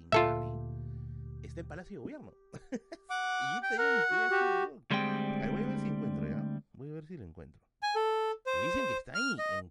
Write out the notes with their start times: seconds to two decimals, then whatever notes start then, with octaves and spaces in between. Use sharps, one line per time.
0.12 D2 A#2 A#3 F4 A4 E5
3.10 F#5 D6
3.63 G5
3.78 A#4 F#5
4.11 F#4
4.31 F#4 G4
4.90 D2 G3 G#3 C4 D5 G5
7.83 G#5
7.95 A4
8.46 C5
9.15 F6
9.38 D#5